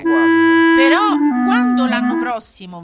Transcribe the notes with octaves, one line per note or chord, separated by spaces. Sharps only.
E4
E4
D4
D4
B3
A3
B3
E4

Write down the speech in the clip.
uguali. eh. Però quando l'anno prossimo